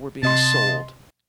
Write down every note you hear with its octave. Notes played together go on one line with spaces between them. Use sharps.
C3 D#5 A5 C6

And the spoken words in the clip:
we're being sold.